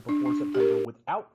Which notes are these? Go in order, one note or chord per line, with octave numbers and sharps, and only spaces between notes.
D4
D4
G4
A#4